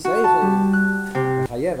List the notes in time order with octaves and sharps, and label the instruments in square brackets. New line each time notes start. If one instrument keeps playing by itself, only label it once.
[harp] F#4
A5
G3
F#6
C3